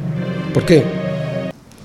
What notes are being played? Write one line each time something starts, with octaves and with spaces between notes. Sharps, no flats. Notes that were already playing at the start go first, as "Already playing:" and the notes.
Already playing: F2 C3 D#3 F#3
C5 D5
C#5 D#5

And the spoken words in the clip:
¿Por qué?